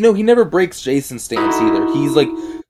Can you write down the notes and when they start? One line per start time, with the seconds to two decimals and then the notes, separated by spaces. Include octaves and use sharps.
1.36 D#4 E4 F#4 A4